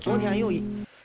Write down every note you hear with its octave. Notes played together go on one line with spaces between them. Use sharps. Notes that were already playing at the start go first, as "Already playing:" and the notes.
B2 G#3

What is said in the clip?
昨天有一